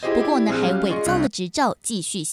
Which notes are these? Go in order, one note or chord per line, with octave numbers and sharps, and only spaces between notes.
E4 F4 G4 G#4 C5 D#5
E4 G4 D5
A#1 C4 G#4 F6 F#6
F#3 G3 C#4 F5
F4 G#4 D5 D#5 C6 C#6
C2 D4 F#6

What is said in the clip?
不过呢，还伪造了执照继续。